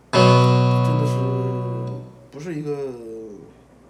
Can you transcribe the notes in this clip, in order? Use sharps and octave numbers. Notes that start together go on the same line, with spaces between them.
B2 F#3